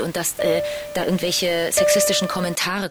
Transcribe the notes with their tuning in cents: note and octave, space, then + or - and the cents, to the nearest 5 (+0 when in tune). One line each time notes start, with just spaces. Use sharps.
D5 +10
D5 +20